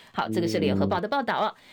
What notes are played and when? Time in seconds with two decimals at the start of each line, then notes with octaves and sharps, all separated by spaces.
0.26 A2
0.57 G2